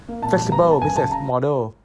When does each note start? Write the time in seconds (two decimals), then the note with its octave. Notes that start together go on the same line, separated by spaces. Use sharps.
0.08 A#3
0.22 A#2 A5
0.37 G3
0.52 B3 A#5
0.66 B3
0.71 A5
0.82 F#2 G#5
0.97 C#3 A5
1.11 A#5